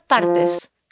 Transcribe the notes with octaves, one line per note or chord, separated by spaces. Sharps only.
F3